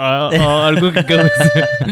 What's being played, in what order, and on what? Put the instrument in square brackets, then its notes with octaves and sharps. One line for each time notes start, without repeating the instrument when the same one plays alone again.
[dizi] D5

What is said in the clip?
آه آه أرجوك اتجوز.